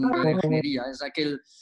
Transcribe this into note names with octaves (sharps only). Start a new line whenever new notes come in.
B3
F4
D#3
F#3
D#3